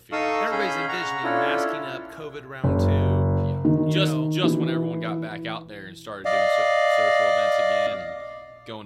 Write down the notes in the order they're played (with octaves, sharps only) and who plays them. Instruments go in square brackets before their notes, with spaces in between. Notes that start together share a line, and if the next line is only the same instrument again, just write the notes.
[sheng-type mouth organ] D#4 A4 F5 C#6 D#6 E6
C#4 G#4 F5 B5 G6
F#5 A#5 C#6
C#4 D4 E4 F4 A4
[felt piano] F#1
D#3
E3
[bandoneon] D5 D#5 F5